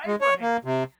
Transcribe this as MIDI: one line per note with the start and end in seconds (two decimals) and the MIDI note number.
0.07 0.16 56
0.21 0.34 73
0.41 0.57 58
0.65 0.84 48